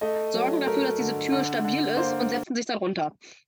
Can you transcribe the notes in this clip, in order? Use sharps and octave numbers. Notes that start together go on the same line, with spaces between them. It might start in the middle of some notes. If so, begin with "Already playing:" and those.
A3 D#5
F#3
A3 A#4
D3
D3
D3
A#3 C5